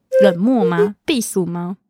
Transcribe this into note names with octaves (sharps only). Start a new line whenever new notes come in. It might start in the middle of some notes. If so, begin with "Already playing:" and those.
C5
A#4
G#4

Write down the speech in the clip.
冷漠吗？避暑吗？